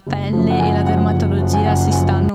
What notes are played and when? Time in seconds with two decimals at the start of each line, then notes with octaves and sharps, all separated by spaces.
0.07 F#1
0.33 F#2 F3
0.50 F#5
0.59 F#1 G#5
0.86 F#2 F3 F#5
1.12 F#1
1.39 F#2 F3
1.53 G#5
1.66 F#1 F#5
1.92 F#2 F3 G#5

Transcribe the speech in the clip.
pelle e la dermatologia si stanno